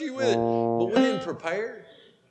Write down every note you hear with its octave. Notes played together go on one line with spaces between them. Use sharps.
A#2
C4